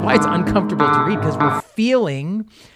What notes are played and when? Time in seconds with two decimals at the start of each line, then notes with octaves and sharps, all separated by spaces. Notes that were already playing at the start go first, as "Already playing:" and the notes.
Already playing: G#1 G#3
0.12 G#2 D3
0.46 G#2
0.80 D3 G#3
1.14 G#1
1.40 D3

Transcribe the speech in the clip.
why it's uncomfortable to read because we're feeling